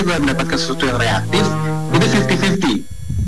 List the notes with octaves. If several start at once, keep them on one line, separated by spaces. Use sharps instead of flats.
E3
A1
D#3
C3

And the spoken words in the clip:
kita mendapatkan sesuatu yang reaktif, itu 50-50